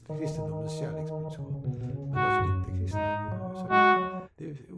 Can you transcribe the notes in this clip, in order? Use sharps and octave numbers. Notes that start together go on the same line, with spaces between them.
D#3
D#3
C#3
C#3
B2
B2
C#3
G#2 F#4
F#2
F#2
G#2 D#4
F#3
G#3 F#4
F#3